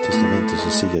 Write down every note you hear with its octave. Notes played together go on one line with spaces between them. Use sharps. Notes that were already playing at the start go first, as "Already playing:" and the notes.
Already playing: B3 A4
A2
A2
G#3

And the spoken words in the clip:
testamentet, så sier